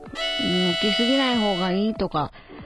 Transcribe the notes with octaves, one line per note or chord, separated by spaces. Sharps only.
E5 F#5